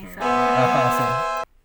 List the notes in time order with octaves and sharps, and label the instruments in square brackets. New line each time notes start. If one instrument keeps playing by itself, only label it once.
[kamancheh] B3 [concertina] C5 E5 G#5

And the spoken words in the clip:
Instagram. Ajá, sí.